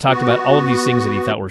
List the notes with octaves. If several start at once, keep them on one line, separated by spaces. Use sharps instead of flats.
B3 F#4